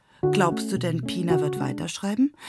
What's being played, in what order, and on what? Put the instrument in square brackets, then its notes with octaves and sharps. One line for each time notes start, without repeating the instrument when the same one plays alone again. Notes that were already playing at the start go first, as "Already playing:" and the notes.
[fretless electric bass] D3 [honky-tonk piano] F#4
[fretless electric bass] A3 C#4
B2
A3 C#4
[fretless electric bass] C#3 [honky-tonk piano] F#4
[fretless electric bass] G#3 D4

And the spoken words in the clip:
Glaubst du denn, Pina wird weiterschreiben?